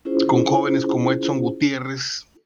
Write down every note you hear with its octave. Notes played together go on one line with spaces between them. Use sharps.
C#4 E4 F4 G#4 C5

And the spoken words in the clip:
con jóvenes como Edson Gutiérrez